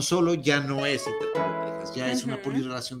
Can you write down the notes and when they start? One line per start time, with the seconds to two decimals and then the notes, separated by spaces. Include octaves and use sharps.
0.78 D#5
0.92 C#5
1.06 A4
1.20 A4
1.35 E3 G#3 C#4 E4 B4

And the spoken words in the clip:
solo, ya no es intercambio de parejas, ya es una polirrelación